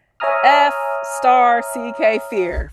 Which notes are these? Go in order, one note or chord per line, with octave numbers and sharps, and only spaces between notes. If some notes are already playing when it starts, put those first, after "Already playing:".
C#5 E5 G#5 A#5 D#6 F6